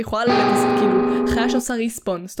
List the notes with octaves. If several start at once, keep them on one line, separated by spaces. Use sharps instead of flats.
B3 G4 G#4